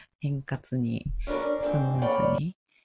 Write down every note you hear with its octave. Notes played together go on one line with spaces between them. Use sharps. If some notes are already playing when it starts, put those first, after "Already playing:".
C#4 D4 E4 A#4 D5
G#2 C4
A#3 B4 C#5 D5 G5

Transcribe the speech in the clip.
円滑に、スムーズに、